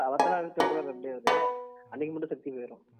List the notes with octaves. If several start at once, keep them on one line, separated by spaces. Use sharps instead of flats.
G#5
F#3
B3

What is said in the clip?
சொல்றாரு அப்படியே அன்னைக்கு மட்டும் சக்தி போயிடும்